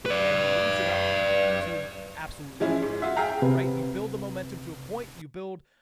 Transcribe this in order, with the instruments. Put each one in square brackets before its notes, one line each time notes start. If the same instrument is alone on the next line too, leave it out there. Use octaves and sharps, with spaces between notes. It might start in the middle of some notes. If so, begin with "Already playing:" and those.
[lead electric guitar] B4 D5
[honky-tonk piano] E3 F3 G#3 C#4 E4
G#2
F4 F#4 E5
G#4 E5 F5 G5 A#5
[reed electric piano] C3 B4